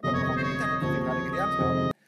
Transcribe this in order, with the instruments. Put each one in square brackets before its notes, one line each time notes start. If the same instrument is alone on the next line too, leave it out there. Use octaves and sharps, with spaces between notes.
[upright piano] G1 F2 C3 [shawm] D#5
[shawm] C#5
D#5
C5
C#5
D#5
[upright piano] D#2 C#3 F3 C4 [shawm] C#5
[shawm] C#5
D#5
[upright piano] F2 C3 D#3 G#3 C4